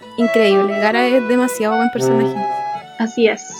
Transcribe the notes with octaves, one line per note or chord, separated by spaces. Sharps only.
E5
G4
E5
F#4
B4
F#5
C3
G#5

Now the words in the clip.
increíble, Gara es demasiado buen personaje. Así es.